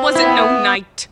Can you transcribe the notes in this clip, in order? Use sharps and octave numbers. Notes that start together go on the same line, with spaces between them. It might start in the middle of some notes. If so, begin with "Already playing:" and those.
Already playing: C4
B3 E4